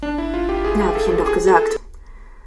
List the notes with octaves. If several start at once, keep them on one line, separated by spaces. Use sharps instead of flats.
D4
E4
F4
G4
G#4
A4
G#4
A4